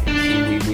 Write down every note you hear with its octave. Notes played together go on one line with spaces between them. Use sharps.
D4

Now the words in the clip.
si ibu-ibu